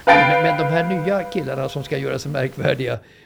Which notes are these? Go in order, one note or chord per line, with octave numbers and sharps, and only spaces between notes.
B4 F5 G5 A6 D7